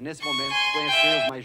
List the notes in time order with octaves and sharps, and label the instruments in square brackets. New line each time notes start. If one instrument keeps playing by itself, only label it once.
[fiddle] C#6
G#5 C6
E5 G5